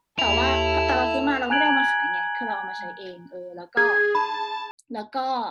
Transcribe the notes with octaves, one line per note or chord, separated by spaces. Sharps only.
D#2 E4 A4 F7
G#5 A#5 F#6 G#6 D7 F#7
G#4 G#6
A5 B5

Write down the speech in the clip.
แต่ว่าแต่เราซื้อมาเราไม่ได้เอามาขายไง คือเราเอามาใช้เอง เออ แล้วก็แล้วก็